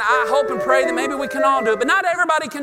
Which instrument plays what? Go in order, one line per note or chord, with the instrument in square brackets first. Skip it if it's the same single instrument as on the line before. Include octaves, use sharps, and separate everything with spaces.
[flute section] A4 D5
C#5 D5
F#4 C#5
D5
F#4
D#5
E4 E5
G#4
C5 D5
C#4 D#5
G#4 E5
C5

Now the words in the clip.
I hope and pray that maybe we can all do it, but not everybody can